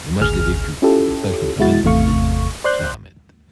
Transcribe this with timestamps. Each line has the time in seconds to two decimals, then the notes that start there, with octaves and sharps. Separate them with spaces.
0.21 G#1 D2 G#4 F6
0.82 C#4 E4 F4 G4 A4
1.59 B2 G#3 E4 F#4 A6
1.84 G#1 E2 C3 A3 F5 C#6
2.64 C5 D5 C6 F#6 G6